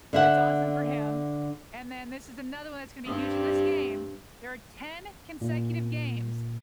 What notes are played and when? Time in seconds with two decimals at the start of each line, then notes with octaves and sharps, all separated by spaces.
0.13 D3 E5 F#5
3.05 G2 G3 C4
5.41 A#2